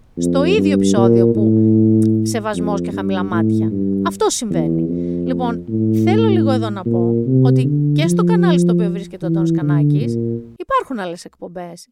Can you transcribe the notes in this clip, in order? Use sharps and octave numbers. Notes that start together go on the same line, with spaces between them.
F2
G2
A#2
A2
F2
G2
A2
G2
E2
F2
A2
A#2
C3
D3
F3
E3
D3
A#2